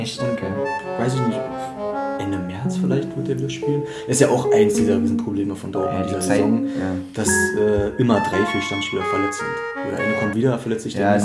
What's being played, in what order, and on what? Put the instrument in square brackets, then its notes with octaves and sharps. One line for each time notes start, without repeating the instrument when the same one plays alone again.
[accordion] C#5
G2
C#3
A5
F#3
A4
C3
C4
G#3
C#4
[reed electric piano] F#3
E4
A4
G#4
A#3
C#5 F5 D#6
C#4 C5
[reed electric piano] F2 G#3 A#5 [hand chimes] F#4 G#6
[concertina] A5
F4
C#6
C#6
G#4
A#4
C#4
C#5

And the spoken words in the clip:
Echt? Und Okay. weiß ich nicht, Ende März vielleicht wird er wieder spielen. Ist ja auch eins dieser Riesenprobleme von Dortmund Ja, die dieser Zeit, Saison, ja. dass äh, immer drei, vier Stammspieler verletzt sind. Oder eine kommt wieder, verletzt sich Ja, der.